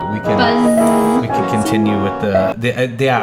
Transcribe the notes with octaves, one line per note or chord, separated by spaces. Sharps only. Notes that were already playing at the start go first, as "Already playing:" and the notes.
Already playing: A#5 F#6
E2 D#3 A#3 E4 G#4 D#5
D#5
E2 D#3 A#3 E4 G#4 E5
E3 A#3 C#4 F#4 G#5
E3 A#3 C#4 F#4
E3 A#3 C#4 E5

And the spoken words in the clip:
But we can Buzz. we can continue with the, the uh, yeah.